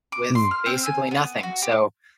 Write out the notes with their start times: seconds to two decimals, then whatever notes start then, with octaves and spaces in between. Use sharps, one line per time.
0.12 D6
0.35 C6
0.51 F6
0.66 C4
0.86 G#5
1.11 B3
1.43 F#4
1.62 G4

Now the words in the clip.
with mm. basically nothing. So